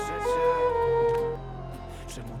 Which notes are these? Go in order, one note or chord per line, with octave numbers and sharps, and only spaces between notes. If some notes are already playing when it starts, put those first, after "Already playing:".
Already playing: G#4
B4
A#4